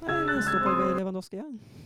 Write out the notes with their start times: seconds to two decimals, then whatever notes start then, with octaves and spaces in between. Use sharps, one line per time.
0.08 C#3 E6 G#6
0.28 F#6 A6
0.34 G#3
0.47 E6 G#6
0.61 C4
0.66 C6 D#6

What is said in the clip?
Nei, vi står på ved Lewandowski, ja.